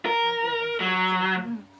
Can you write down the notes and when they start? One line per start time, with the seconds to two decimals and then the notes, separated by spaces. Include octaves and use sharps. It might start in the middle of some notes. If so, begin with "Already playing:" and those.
0.06 A#4
0.80 F#3